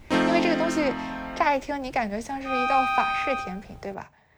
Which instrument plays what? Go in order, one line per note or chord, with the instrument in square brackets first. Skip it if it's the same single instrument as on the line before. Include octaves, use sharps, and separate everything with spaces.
[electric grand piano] F3 A3 C4 D#4
[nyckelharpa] G5 D#6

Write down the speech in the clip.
因为这个东西乍一听你感觉像是一道法式甜品，对吧？